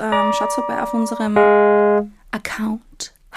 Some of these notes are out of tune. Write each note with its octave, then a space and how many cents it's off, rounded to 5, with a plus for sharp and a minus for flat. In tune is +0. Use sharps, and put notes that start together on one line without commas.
D5 -15 A#5 +35 D6 +0
G#3 -5 F5 +0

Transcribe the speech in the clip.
Ähm, schaut vorbei auf unserem Account.